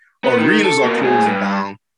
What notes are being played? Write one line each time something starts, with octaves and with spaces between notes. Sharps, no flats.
B3
D#3
A4
B2 A#3
A2 G#4
G2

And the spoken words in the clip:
arenas are closing down,